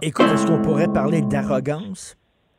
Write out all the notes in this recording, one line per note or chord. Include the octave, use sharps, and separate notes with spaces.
C#2 G#3 A3 C4 E4 C5